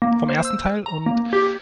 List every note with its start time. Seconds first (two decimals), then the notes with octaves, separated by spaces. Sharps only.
0.02 A#3
0.29 C5
0.45 E6
0.86 A#5
1.06 A#3
1.33 G4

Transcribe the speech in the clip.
vom ersten Teil und